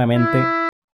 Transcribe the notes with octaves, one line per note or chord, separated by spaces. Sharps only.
E4